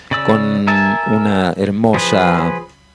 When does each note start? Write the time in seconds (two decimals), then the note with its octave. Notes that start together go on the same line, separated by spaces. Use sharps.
0.11 C#3 D5 E6
0.67 A#4 E5 G#5 A5
1.94 F3 G#4 B4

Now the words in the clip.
con una hermosa